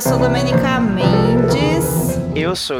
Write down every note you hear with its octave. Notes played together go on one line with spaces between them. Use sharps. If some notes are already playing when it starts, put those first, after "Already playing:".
C2 C3 E3 C5
B4
C#5
A#1 A#2 F3 C5
C2 C3 F3 B4
A4
A#4
B4
A4
D#2 C#3 E3 A#4
G#4
A#4
B4
F#1 E2 C3 F3 A#4
C5
G#4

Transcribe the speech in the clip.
sou Domenica Mendes. Eu sou